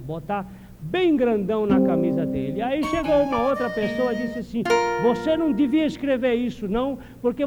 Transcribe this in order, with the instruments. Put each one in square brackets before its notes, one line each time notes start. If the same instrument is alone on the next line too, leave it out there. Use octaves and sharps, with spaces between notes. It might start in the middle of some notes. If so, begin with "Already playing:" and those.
[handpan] G3 C4
[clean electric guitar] D#4 [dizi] C#6
[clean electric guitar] E3 D4 [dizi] G#5
[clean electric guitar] D5
[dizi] D#5
[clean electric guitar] G#3 A#3
[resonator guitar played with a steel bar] F4 A#4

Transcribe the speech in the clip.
Botar bem grandão na camisa dele. Aí chegou uma outra pessoa e disse assim: Você não devia escrever isso, não, porque